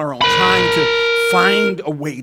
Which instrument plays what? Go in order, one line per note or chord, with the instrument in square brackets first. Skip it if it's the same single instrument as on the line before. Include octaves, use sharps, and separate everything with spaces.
[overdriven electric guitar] A#4 B5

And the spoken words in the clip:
our own, trying to find a way